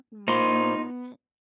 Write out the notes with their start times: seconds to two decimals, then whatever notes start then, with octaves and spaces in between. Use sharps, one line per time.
0.28 A#3 D#4 F4 C5 C6